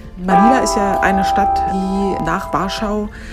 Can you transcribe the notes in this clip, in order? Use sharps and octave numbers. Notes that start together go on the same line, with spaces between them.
E4 G4 G#4